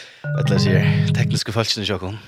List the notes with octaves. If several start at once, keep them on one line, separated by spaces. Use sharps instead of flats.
D3
B2
G3
G#2
D#3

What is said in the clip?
Etla sier, tekniske falskene kjøkken.